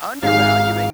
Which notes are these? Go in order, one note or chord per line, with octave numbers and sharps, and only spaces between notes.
G#1 G#2 G#3 D#4 G#4 F5